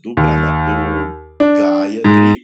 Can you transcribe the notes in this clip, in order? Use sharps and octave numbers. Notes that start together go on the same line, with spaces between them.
D#2
D4
G#2